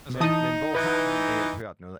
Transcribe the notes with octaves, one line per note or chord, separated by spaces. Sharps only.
E3 D#4 A5 D#6
E3 D#4 B4